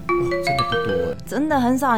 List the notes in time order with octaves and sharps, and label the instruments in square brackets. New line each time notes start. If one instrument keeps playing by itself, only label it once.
[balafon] F4
C#5
F5
D6
A#4
B4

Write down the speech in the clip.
哦，真的不多哎，真的很少。